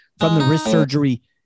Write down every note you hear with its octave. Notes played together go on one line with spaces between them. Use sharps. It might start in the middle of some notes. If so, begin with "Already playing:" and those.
G#3
D#4
A2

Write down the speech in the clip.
from the wrist surgery